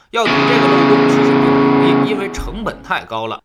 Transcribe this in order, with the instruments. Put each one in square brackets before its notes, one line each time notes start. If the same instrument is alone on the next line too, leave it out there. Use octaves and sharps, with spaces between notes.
[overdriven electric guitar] E2 C#3